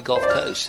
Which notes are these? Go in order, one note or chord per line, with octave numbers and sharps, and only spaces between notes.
C5
D5
F6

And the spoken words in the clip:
Gulf Coast.